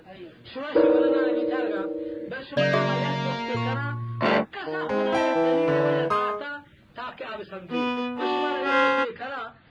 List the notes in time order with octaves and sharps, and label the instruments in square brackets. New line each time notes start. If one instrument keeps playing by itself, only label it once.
[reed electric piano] D#4 E4 A#4 B4 C#5 D5
[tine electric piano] C#3 F#3 [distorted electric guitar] A#3 [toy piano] D5
[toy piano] F#4 G#4 E5
[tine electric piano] A#2 C#6
[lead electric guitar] D2 G3
[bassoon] D#3
[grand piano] G#3 [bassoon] C4
[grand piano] E4 G5 A5
[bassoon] E3
[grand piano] D3
[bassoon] G#3 [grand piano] C6 D#6
[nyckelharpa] B3 B4
D4 F#4
C#4 C5